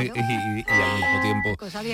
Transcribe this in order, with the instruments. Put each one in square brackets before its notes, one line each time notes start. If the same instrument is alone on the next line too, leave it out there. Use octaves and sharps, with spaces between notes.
[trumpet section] G5
[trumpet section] A#3 C4 G#4 [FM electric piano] B6
[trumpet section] C4 [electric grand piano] G#5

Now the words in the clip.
eh, y, y al mismo tiempo